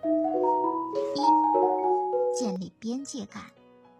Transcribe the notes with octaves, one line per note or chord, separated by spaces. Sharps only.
D#4 E5
F#5
F#4 B4
A#5
E4 B5
G#4 C#5
G#5
D#4 A#5
G#5
F#4 A#4 C#5
F#5
F#4 G#5
B4